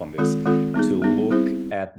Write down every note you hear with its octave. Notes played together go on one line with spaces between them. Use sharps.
D#3 G#3 C4 F4 A4
D#3 G#3 C4 F4 A4
G3 B3 D#4 G#4
G3 B3 D#4 G#4
G3 C4 E4 G#4 C5